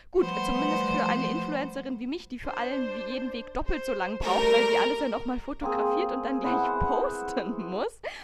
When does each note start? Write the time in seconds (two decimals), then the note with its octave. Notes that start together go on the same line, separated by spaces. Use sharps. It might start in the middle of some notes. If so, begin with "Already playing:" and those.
0.18 F3 G3 A3 B3 C5
2.42 D4 C5
3.65 C5
4.22 G3 A3 A#4
5.61 A#3 C4 G#4
6.44 B3 E4 C5 F#5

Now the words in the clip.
Gut, zumindest für eine Influencerin wie mich, die für allen wie jeden Weg doppelt so lang braucht, weil sie alles ja nochmal fotografiert und dann gleich posten muss.